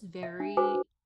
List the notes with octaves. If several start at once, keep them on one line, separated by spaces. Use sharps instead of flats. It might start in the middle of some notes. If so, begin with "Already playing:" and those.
E5
D4
F#4 B4 C5 G#5 D6